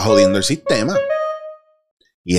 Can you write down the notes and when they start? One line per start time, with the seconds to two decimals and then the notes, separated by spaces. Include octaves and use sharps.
0.08 C#5
0.66 C#5
0.94 C#5
1.09 D#5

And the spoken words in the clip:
jodiendo el sistema. Y